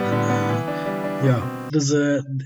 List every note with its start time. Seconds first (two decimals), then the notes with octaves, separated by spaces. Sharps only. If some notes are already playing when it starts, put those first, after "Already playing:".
Already playing: G3 B3
0.12 D3
0.30 B3
0.49 E3
0.68 D4
0.86 G3
1.04 D4
1.23 B2
1.42 C4